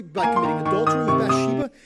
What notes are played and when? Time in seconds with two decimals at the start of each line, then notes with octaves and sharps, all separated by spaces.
0.18 A#5
0.23 A#3 G#5
0.36 C6
0.44 D#3 A#5
0.65 D#3 C#6
0.87 D#3 D#6
1.08 C3 C#6
1.29 C3 D#6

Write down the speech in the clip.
by committing adultery with Bathsheba.